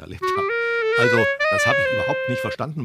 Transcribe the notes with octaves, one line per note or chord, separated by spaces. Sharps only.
F#4
G4
A#4
A4
A#4
B4
C#5
D5
D#5
D5
C#5
C5